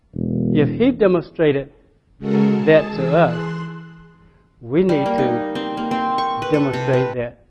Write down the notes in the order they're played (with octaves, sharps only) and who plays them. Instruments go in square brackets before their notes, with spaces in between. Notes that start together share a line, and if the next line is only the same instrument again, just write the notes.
[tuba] E1
[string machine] C#3 G#3 F#4 A4 A#4
G#4 A5
E3 G#4 E6
C6 F#6
[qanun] G3
A#3
D#4
C4
A#3
C4
C#6
B4
A4
C3
B4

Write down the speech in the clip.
if he demonstrated that to us, we need to demonstrate that